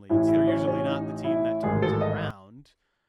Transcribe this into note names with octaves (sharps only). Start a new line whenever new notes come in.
A1 A2 E3 E4
E4
C#4
C#4
D#4
E4
A1 G#2 D#3 G#4
A4
D#5